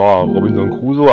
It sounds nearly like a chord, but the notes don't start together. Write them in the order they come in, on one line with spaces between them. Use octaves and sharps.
D#3 A#3 G3 G4 F4